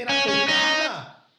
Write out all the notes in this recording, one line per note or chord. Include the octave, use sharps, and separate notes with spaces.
C#4
C#4
D#4